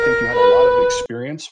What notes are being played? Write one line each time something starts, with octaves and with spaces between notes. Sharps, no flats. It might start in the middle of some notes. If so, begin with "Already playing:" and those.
Already playing: A#4
B4